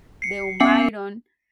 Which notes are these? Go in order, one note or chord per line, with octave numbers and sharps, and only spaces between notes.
C7 C#7
B3 C#4 G#5 C7 C#7 F#7